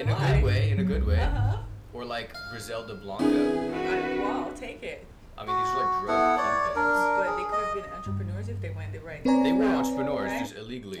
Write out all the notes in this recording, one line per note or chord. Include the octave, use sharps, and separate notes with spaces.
A2
C#3
B1
G2
G#2
F#3
C2
E2
F#1
G#2
F5
C#3 E3 B3 C4 D4 G#4 A#4
F#4 B4
F#4
B3 E4 A4 F#5
C#5 D5
D4 A#4
G#4
D#5
G2
C4 B4 C#5 D5 G#5 A#5